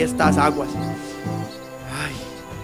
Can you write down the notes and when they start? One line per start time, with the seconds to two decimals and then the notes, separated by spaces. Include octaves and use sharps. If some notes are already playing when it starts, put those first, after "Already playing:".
Already playing: B3
0.23 F#2 C#3 F#3 D4 F#4
0.74 A2 E3
1.24 A2 E3